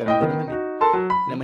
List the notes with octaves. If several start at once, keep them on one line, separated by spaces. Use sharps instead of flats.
A2 D#5 G5
D#3 B3
D#4 F#4
A4 A#4 A5 C6
F#3
B5